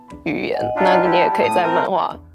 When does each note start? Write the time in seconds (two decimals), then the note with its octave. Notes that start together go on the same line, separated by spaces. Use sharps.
0.53 D#5 F#5 G#5
0.76 D4 D#4 F4
1.04 E4 G4 E5 A5
1.30 G3
1.43 A2 D#6
1.64 C4 A#4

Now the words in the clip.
语言，那你你也可以在漫画